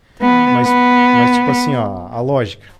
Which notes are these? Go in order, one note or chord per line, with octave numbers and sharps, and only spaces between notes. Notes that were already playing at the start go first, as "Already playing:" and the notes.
B3
B3